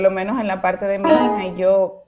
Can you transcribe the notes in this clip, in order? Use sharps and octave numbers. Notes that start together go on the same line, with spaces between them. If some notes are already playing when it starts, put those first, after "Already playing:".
E4
D#4
B3
G#4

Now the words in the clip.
lo menos en la parte de mi hija, y yo